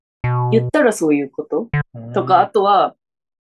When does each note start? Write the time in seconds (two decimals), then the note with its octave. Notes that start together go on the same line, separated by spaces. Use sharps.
0.24 B2
1.73 D3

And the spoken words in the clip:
言ったらそういうこととか、あとは、